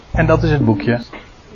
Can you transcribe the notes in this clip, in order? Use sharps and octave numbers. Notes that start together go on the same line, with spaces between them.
A#1
A#3 D4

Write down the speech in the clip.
En dat is het boekje